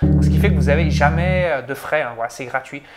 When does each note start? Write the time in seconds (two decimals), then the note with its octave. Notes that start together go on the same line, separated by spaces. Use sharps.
0.02 D#2 D3 D#3 F#3